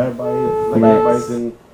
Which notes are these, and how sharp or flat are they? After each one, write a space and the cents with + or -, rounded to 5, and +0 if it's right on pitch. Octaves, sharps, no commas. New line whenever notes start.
A4 -25
A4 -10